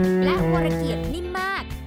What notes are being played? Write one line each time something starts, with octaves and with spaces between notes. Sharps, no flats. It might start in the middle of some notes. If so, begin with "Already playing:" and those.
Already playing: F#3
E3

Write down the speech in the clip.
และวรเกียดนิ่มมาก